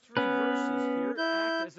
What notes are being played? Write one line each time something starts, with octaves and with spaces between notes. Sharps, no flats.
B3 C#4 B4
E4 G6